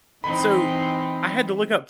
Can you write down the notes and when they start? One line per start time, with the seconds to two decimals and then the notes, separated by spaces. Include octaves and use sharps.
0.24 E3 C4 D#4 B5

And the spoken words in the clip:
so I had to look up.